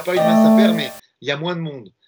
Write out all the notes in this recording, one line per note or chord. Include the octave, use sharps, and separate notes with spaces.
A3 D5 D#5 G5